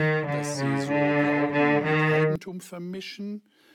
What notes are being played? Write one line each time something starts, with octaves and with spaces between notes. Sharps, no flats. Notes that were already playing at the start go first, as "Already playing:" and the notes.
Already playing: D#3
D3
C#3
D3
D3
D#3